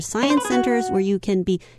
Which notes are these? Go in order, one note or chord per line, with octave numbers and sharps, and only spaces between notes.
C#4
C5
B4
G#4
F#4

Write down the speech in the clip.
science centers where you can be